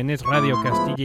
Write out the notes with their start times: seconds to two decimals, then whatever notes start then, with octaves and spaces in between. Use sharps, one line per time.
0.25 C#6
0.33 A2 D6
0.52 C6
0.65 C6
0.70 F3 G#3 B3 E4 B5